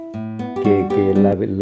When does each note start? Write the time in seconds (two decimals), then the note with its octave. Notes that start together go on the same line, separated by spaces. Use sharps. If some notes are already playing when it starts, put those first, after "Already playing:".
Already playing: E4
0.14 A2
0.39 B3
0.56 G4
0.64 G3 F#4
0.90 B3 G4
1.15 G3 C4